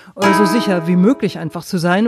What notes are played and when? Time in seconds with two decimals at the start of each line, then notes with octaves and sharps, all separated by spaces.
0.22 D#4 E4 G#4